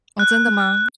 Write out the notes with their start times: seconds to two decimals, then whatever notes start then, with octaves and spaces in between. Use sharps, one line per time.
0.19 F#6